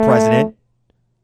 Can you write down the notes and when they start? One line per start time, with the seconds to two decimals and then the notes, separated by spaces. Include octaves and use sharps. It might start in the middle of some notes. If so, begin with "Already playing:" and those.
Already playing: A3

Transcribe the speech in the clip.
President.